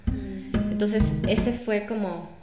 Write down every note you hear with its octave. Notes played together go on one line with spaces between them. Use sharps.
C4
G#3
D#3
G#3
G#3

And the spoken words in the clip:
Mm. Entonces, ese fue como,